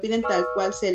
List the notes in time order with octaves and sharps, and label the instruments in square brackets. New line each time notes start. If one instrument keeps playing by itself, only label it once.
[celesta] B4 D#5 G#5 C#6 E6 F6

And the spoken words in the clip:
piden tal cual se